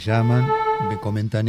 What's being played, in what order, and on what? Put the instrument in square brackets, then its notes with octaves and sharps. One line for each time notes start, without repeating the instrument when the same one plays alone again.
[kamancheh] A4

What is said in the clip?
llaman, me comentan